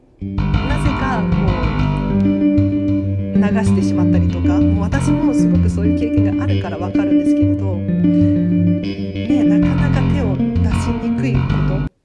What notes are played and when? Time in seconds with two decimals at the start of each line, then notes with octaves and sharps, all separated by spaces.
0.21 G2
0.37 G1
0.53 G1
0.69 G1
0.84 G1
1.00 G2
1.16 F3
1.31 G1
1.47 G1
1.62 G1
1.78 G1
1.94 G2
2.10 G3
2.25 D4
2.41 D4
2.57 G2
2.72 D4
2.88 G2
3.04 G2
3.19 G2
3.35 G3
3.51 G3
3.66 G2
3.82 D4
3.98 F3
4.13 F2
4.29 F2
4.45 D4
4.60 F2
4.76 F2
4.92 F1
5.07 D4
5.23 D4
5.39 F3
5.54 F2
5.70 F2
5.85 D4
6.01 D4
6.17 G2
6.32 D4
6.48 G2
6.64 G2
6.79 G2
6.95 D4
7.11 D4
7.26 D4
7.42 G2
7.58 G2
7.73 G2
7.88 F3
8.04 D4
8.20 G2
8.36 F3
8.52 D4
8.67 D4
8.83 G2
8.98 G2
9.15 G2
9.30 D4
9.46 F3
9.62 F1
9.77 F1
9.93 F1
10.08 F2
10.24 C3
10.40 A#3
10.55 F2
10.70 F1
10.87 A#3
11.03 A#3
11.18 C3
11.34 F1
11.49 G1
11.65 C3